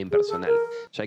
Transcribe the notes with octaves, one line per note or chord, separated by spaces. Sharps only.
G#4
A4
A#4